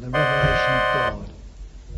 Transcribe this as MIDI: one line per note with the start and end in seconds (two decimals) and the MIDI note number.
0.14 1.08 72
0.14 1.08 74
0.14 1.08 75
0.14 1.08 78
0.14 1.08 84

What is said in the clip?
the revelation of God.